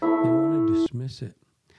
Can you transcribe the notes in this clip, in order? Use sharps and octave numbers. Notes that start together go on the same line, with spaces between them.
A3 E4 E5